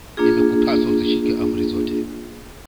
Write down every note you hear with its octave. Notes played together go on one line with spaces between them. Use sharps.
A#3 D4 F4 G#4